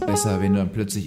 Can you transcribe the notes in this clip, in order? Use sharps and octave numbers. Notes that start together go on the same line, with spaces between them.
F#4
D#4
G#4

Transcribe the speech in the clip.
besser, wenn du dann plötzlich